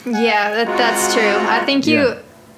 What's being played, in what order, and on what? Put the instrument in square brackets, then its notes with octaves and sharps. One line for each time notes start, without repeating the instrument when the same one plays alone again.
[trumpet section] F#5 G#5
[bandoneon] G#3 [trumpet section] C4 F#5 A#5 [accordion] F4 F#4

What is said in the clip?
yeah, that, that's true. I think you